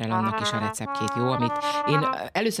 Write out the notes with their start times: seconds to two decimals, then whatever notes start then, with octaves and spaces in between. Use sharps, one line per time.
0.11 F#3
0.21 G3
0.31 A3
0.41 G#3
0.52 G#3
0.61 A3
0.86 C#4
1.31 D4
1.40 D#4
1.48 D4
1.62 D4
1.73 D4
1.83 D4
1.92 C#4
2.02 C4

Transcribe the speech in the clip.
el annak is a receptjét, jó, amit én először,